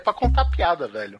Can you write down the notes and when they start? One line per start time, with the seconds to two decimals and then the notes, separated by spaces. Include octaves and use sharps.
0.24 C2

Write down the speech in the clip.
pra contar piada, velho.